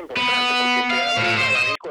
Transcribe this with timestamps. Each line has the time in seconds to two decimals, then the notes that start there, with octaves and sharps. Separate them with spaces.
0.17 B3
0.91 F5
1.17 A2
1.37 C5
1.55 D#5